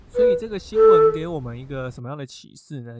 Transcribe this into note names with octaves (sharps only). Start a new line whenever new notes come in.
B4
A4